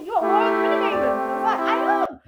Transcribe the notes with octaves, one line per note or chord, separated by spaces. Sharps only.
A3 E4 G4
A3 C4 G4 D5
C4 E4 G4 E5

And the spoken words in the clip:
You're one of the money mavens." I was like, "I am.